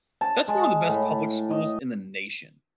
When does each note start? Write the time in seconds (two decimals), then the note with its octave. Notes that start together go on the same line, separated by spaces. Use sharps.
0.21 A5
0.48 G#3
0.88 A2
1.51 D#5